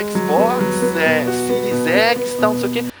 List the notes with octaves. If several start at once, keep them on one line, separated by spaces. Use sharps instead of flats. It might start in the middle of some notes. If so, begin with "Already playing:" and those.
Already playing: G#3
F#3
B3
F#3
B3
B2
F#4
B3
B2
B3
B3
B2
B3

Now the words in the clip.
Xbox é Series X tal, não sei o que.